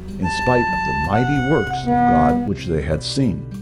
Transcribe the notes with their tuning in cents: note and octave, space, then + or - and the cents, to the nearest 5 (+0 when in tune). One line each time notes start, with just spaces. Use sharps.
A5 +10
F#5 -15
B3 -30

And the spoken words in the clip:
in spite of the mighty works of God which they had seen,